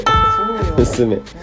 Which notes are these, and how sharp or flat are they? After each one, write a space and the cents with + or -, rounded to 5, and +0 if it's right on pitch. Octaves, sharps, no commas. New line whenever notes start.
A4 +0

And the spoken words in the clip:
そうよ。娘。本